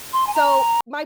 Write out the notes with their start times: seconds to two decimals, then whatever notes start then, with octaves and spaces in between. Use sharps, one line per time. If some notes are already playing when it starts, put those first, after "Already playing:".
0.13 C6
0.27 G#5
0.34 A#5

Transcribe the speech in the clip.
So my